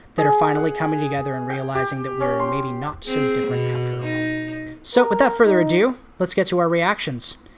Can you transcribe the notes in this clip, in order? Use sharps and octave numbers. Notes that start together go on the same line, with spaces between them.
G#4
F#5
G5
G4
C#4
C6
C4 G#4
B2
D#4
A#4
D#4